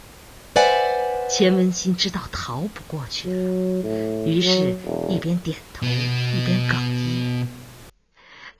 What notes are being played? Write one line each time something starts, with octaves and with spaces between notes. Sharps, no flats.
B4 C5 D5 E5 F#5 G#5
F#3
A2
F#3
E1
B2 B3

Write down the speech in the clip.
钱文新知道逃不过去了，于是，一边点头。一边哽咽，